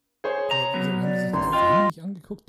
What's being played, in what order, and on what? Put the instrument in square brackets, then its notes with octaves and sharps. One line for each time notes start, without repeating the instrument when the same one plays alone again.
[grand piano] G#4 C5 C#5
[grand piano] C#5 [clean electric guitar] A#5
[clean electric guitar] F#3 B3
[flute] D5
[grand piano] A1 [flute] A#5 [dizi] C6
[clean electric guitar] F4 [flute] D#5 [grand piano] G5